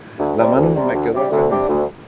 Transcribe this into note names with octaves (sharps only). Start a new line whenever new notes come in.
D2
C3 G3
D2
C3 G3
D2
C3 G3 D4 G4
D2
C3 G3 D4 G4
D2